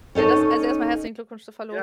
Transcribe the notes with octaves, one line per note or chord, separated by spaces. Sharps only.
C#4 D#4 A4 C#5 D#5